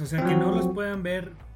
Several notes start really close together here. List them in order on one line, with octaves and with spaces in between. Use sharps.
C4 F3 F#3 F#4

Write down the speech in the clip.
O sea, que no los puedan ver